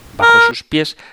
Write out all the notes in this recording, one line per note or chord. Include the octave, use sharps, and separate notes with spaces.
A#4